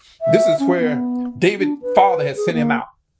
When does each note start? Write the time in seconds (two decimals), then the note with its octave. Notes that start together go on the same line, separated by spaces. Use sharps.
0.21 E5
0.59 C#4
0.79 B3
1.59 D4
1.82 B4
2.36 G#4
2.53 A#3